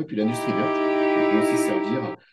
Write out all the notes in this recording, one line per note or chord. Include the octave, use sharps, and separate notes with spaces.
D#4 E4 G4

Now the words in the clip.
Et puis l'industrie verte, elle peut aussi servir